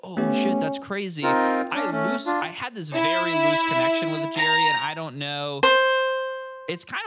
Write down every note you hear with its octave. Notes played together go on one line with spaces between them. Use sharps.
A3 B3 C#4 G4
C4 D#4 F4 A#4
C#4 D4
A3 C#4
D4 F4
E4
A#5
C5